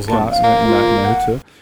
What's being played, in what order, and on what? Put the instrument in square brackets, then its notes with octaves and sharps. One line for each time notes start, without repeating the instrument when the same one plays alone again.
[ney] A5
F5
[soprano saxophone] A#3
[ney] F4
F#5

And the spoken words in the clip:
klar, sonst? in, in, der, in der Hütte.